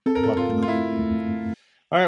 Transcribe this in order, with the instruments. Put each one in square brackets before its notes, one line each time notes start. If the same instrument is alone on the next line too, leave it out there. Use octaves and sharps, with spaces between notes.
[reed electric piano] C4 [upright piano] A4
[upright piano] A#4
A4
F4
[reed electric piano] A3
[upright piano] F4
E4
[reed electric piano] A3